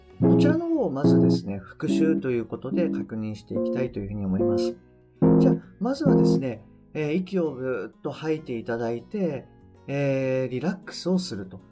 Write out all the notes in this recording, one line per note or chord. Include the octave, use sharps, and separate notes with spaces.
A#2 F3 C4 E4 G#4
A#2 F3 C4 E4 G#4
G3 C#4 E4
G3 C#4 E4
A#3 F4 C5
A#3 F4 C5
E3 G#3 C4 F4 A#4
E3 G#3 C4 F4 A#4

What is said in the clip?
こちらの方をまずですね、復習ということで確認していきたいというふうに思います。じゃあ、まずはですね、えー、息をぐっと吐いていただいて、えー、リラックスをすると。